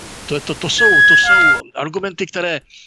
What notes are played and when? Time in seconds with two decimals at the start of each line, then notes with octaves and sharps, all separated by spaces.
0.80 G#6
1.26 F5